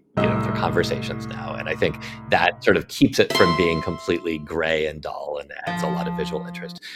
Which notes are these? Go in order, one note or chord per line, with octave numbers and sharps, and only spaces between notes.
C2 A2 D#5 E6
E5 C6
F3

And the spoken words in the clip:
you know their conversations now and i think that sort of keeps it from being completely gray and dull and adds a lot of visual interest.